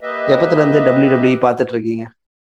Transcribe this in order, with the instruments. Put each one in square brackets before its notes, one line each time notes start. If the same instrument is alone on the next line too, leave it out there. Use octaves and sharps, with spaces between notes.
[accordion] A#3 G4 B4 D#5 E5